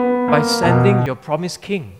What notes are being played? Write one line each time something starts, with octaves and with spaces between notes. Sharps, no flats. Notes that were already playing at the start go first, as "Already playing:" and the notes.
Already playing: B3
A#3
B2